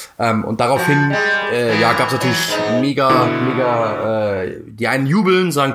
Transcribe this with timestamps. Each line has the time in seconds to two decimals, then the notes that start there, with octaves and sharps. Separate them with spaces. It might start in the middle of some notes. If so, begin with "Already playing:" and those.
0.76 F3 F#4
1.10 G3 G#3
1.68 E3 A#3 B3
2.20 E3 F#3
2.48 G#2 B3 D#4
3.09 B2 D3 E4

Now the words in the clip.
Ähm, und daraufhin äh, ja, gab es natürlich mega, mega, äh, die einen jubeln, sagen